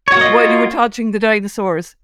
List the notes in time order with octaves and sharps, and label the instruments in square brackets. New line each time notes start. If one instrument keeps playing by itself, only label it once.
[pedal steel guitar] C#5
F#4
A#3
D#5
F4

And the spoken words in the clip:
While you were touching the dinosaurs.